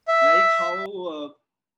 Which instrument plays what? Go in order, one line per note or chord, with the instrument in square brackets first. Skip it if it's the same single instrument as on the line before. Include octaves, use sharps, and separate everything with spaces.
[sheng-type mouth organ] E5